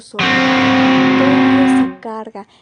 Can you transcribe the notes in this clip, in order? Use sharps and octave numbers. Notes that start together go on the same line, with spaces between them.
F#3 C4